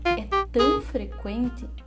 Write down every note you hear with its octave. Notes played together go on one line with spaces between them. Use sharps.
F4
G4
G#4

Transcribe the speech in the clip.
é tão frequente